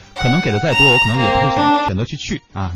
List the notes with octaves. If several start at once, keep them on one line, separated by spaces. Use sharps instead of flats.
F#5
A#5 F7
A#3 C4
D4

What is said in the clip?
可能给的再多，我可能也不会选选择去去啊。